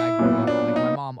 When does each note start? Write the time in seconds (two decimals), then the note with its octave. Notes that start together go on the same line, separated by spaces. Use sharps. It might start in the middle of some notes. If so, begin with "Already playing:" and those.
Already playing: E4
0.19 A#2 F#3 B3
0.47 D4
0.76 D#4